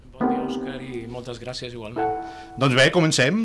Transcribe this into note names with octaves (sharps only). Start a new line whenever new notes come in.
A3 B3 C4 D#4 G4 A#4
E4 A4 F#5